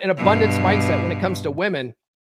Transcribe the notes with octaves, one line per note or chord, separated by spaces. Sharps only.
G2 B2